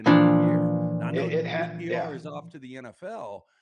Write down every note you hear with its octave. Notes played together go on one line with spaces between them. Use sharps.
A#2 E3 F3 D4